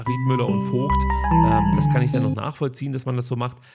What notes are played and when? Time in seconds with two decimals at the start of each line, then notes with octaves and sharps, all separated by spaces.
0.06 C3 B5
0.48 G3
0.90 C2 B5
1.10 A#5
1.24 G#5
1.31 E3 A5
1.52 G#5
1.73 D3
2.14 C4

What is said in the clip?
Riedmüller und Vogt. Ähm, das kann ich dann noch nachvollziehen, dass man das so macht.